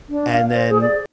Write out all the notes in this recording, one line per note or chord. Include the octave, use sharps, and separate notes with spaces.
D4
F5
C5
G#4
D5